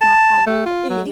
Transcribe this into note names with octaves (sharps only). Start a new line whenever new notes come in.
A5
A3
F4
F#3